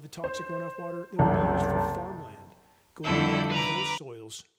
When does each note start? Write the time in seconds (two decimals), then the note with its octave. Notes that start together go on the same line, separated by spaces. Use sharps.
0.24 C5
1.19 F#1 C2 C3 A5
3.04 F2 D3 G3 E4 A4 G6
3.50 B4 A#5 D6